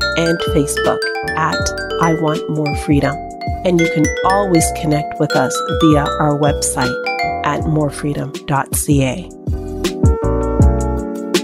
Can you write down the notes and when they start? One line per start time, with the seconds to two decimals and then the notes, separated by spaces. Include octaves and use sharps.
0.01 D5 F6
0.26 G6
0.40 A4
0.77 A4 A6
1.02 G6
1.15 G5
1.28 A6
1.52 D5 F6
1.78 G6
1.90 A4
2.03 B6
2.28 A4
2.66 G5
3.03 F5
3.41 F5
3.79 B4 C7
4.05 B6
4.17 B4
4.30 A6
4.55 F5
4.92 F5
5.30 B4 F6
5.55 E6
5.69 B4
5.81 D6
6.06 D5 E6
6.43 B4
6.81 B4 F6
7.06 G5
7.19 F5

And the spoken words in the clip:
and Facebook at I Want More Freedom. And you can always connect with us via our website at morefreedom.ca.